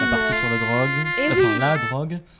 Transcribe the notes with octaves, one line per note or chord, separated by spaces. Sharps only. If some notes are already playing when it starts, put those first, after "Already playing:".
Already playing: F#4
F4
F4
G4
G4
A4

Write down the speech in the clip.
La partie euh, sur le drogue, eh enfin oui. la drogue,